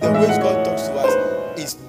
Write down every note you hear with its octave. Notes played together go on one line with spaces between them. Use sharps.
A2 E3 G#3 D#5
E5
F#5
C#5
C5
B4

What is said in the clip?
the ways God talks to us is